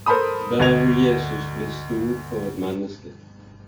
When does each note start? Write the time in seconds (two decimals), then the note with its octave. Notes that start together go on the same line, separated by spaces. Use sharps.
0.06 A4 A#4 C5 A5 B5 D#6
0.60 D2 F#4 D#5 G#6 F7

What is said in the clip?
der hvor Jesus blir stor for et menneske,